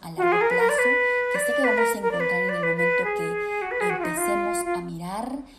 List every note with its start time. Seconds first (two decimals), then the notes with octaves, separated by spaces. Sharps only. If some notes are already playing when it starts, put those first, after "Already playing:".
0.17 F#4
0.22 F4
0.32 G#4
0.41 A#4
0.51 B4
0.60 A#4
0.69 D5
0.78 B4
1.35 D5
1.64 B4
1.78 A#4
2.02 A#4
2.11 D5
2.20 B4
2.49 D5
2.63 B4
2.76 B4
3.04 G#4
3.62 F#4
3.71 B4
3.81 G#4
3.90 F#4
3.99 F4
4.04 D#4
4.17 F4
4.65 F4